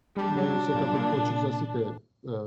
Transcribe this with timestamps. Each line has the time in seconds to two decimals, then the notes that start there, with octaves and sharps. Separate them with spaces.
0.17 G3 D4
0.36 F#3
0.74 A#2
0.93 A#2